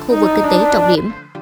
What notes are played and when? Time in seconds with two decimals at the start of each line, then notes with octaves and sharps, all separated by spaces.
0.10 D#4
0.44 D4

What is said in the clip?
khu vực kinh tế trọng điểm.